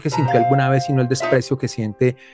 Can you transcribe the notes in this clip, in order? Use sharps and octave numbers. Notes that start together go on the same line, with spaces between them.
B2 A#5
F5
D#4 F4 E5